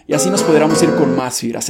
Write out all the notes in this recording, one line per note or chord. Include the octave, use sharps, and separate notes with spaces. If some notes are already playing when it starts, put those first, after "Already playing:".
C4 G#4
C#3 E3 A3 D#4 F4 B4
F2 A#2 F4 F#4 C#6
F2